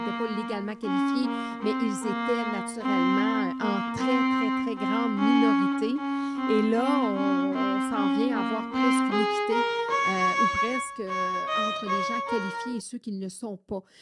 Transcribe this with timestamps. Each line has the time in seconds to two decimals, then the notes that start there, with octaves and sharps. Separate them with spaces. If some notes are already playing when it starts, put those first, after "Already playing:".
Already playing: A#3
0.85 C#4
1.24 A#3
1.63 C4
2.03 A#3
2.82 C4
3.61 A#3
3.99 C4
4.78 C4
5.18 C#4
5.97 C#4
6.37 C4
6.76 C4
7.15 C#4
7.54 C4
7.94 C#4
8.34 A#3
8.73 C4
9.12 G#4
9.52 A#4
9.91 C#5
11.09 C#5
11.49 D#5
11.88 C#5
12.28 A#4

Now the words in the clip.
n'étaient pas légalement qualifiés, mais ils étaient naturellement en très, très, très grande minorité. Et là, on, s'en vient à avoir presque une équité euh, ou presque euh, entre les gens qualifiés et ceux qui ne le sont pas.